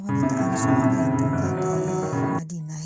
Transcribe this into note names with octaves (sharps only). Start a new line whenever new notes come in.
C#3
C3
A2
A2
C#3
C3
C3
C#3
C#3
C3
G#2
F#3
F#3
E3
F#3
D#3
C#3
A2